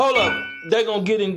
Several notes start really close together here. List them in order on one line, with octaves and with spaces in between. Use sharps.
C#7 F#7 E7 D7 F#6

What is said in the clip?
Hold up. They're gonna get in.